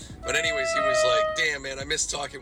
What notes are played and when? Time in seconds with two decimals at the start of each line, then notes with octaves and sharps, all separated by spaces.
0.25 E5
0.76 D#5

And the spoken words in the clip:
But anyways, he was like, damn, man, I missed talking.